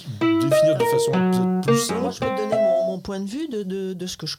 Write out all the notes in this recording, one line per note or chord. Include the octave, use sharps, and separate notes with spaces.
E4
D#5
A#4
F#3
A#3
F#2
C4
E5